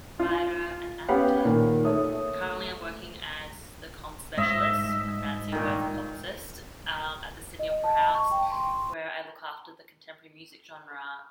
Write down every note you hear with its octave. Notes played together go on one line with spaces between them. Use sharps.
F4
B3 C#4 G4 B4 F5 F#5
A#2 D#3
A3 C#5 D#6
G#2 D#5 E5
A#2 D#3
D#5
A5
C#6
G5
C6